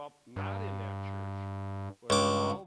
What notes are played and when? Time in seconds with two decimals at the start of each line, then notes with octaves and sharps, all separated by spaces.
0.36 G2
2.10 C#2 G2 D6